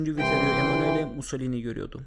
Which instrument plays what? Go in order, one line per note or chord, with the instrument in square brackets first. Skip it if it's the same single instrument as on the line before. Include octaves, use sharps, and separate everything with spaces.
[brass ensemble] C2 E3 [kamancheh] G5 C6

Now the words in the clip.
Vittorio Emanuele Mussolini görüyordu.